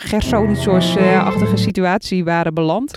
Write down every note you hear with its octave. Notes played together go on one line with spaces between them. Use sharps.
E2 C3
B2 E3 F3
G3 A4 C5
D2 A2 F#3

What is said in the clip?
Gersonisos-achtige situatie waren beland.